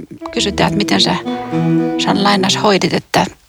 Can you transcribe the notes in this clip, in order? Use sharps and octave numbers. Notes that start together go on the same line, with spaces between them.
E4
D#2
E3
A#2
B3
E3
B3
F3
G3
C3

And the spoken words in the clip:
kysytään, että miten sä sen lainas hoidit, että